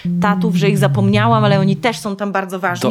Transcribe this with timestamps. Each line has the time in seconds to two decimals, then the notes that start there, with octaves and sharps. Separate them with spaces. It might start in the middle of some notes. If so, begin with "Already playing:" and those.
0.05 F3
0.23 F#3
0.41 F3
0.59 D#3
0.78 C#3
0.95 A#2
1.14 A#2
1.32 C3
1.49 D#3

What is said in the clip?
tatów, że ich zapomniałam, ale oni też są tam bardzo ważni.